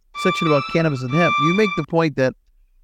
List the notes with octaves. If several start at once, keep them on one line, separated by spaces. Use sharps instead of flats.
D6
E6
D6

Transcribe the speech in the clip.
section about cannabis and hemp, you make the point that